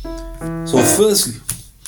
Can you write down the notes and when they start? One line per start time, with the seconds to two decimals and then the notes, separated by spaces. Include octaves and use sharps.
0.05 E4
0.41 E3
0.77 A1 D#3 F3 D#4 F4